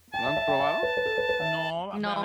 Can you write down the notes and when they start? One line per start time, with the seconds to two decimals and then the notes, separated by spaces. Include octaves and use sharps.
0.14 G5 A5
0.26 E5
0.37 E5
0.48 G5
0.60 E5
0.83 B4
0.97 B4
1.06 A4
1.18 B4
1.29 B4
1.40 E5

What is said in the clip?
¿Lo han probado? No, No.